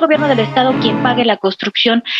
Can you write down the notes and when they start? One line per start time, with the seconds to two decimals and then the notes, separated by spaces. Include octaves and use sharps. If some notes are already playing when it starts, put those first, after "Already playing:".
0.12 C#3 D#4
0.70 C3 E3 A3 C#4 D4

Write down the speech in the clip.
gobierno del estado quien pague la construcción